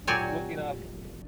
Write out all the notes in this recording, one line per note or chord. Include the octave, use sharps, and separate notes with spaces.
A#2 F#3 F#4 G4 D5 G#5